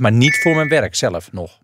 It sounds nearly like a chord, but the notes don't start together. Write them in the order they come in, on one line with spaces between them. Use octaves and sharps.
C#7 A6 B6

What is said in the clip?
Maar niet voor mijn werk zelf nog.